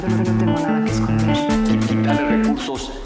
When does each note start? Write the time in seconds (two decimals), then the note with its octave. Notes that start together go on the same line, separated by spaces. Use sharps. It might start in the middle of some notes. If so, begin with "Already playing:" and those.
0.07 A2
0.27 A2
0.47 D4
0.68 A3
0.89 A2
1.09 A2
1.28 D4
1.49 A3
1.69 A2
1.90 A2
2.10 D4
2.30 A3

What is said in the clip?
no, no tengo nada que esconder. Qui- Quitarle recursos